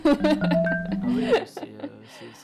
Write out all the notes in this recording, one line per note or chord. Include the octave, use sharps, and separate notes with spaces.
G3
F3
E5
G6
G3
B3
A4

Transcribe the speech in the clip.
ah oui, euh,